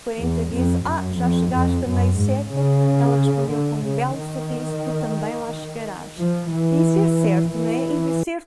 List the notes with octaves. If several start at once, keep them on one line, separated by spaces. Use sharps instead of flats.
E2
F2
F#2
F2
F2
F#2
G#2
C#3
D3
C#3
D#3
F3
E3
E3